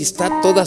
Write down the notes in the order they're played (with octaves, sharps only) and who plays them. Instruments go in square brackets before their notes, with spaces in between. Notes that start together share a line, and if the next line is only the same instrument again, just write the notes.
[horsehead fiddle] D#4 [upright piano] B5
[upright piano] A#5
A5